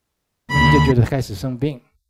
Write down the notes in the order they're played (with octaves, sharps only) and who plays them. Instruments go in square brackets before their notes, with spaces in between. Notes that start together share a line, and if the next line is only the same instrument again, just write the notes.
[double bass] D#2 D3 [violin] B5